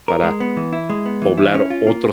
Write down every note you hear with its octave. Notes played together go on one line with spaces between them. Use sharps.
A#4
G#3
B3
E3
E4
G#3
B3
E3
E4
C#4
F4
A#3